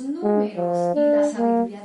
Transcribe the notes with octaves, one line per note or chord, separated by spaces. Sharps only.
G#3
F3
D4
A#3